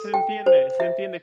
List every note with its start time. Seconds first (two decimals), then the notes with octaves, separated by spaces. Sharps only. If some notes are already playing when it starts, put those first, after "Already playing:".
Already playing: A4
0.14 G5
0.46 C5
0.80 E5